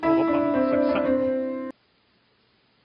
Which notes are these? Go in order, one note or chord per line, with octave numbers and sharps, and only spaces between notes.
E4
D4
C4
D4
D4
C4